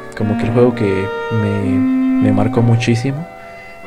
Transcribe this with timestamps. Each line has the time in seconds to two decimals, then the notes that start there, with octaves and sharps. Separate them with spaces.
0.19 A#3
0.75 A#4
1.66 C4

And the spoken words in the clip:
como que el juego que me, me marcó muchísimo.